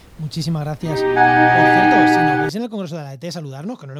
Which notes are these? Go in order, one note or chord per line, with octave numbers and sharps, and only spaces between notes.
B2 D#4 G4
F#5 G#5